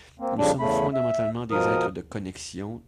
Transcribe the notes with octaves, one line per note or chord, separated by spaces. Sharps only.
A#3 C4
F2 C#3 G3 D4
E2 C#3 A3 B5
E5
B2 F3 A#4 D#6